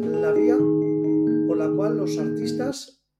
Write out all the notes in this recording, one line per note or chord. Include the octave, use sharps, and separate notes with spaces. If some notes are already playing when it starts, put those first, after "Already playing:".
Already playing: A#3 G#4
G#4
D#4
D#3
D#4
D#4
A#3
G#4
D#3
A#3
A#3
A#3